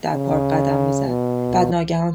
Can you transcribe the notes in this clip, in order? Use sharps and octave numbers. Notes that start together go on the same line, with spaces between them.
C#3
B2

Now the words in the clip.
در پارک قدم می‌زد بعد ناگهان